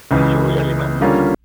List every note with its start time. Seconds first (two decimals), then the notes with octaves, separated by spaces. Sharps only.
0.11 C#2 C#3 E3
1.01 D3 G3 A#3 C#4 F4